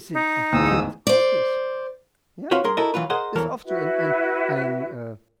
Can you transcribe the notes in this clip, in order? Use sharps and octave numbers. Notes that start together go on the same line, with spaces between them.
D#4
D1 E2 G#2 D#6 E6
C5 D5
C4 F4 F#4 B4 C#5
G3 G#4 A#4 C6
E4 F#4 A4 A#4 D#5
E3 F#3 F4 B4
G#4 A#4 C5 D#5 F#5
B1 E2 E3 F#3 A4 A#4
E4 F#4 B4 E5